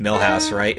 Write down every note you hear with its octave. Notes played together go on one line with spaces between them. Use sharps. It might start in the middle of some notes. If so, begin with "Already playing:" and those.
A4
D#5
D#4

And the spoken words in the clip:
Milhouse, right?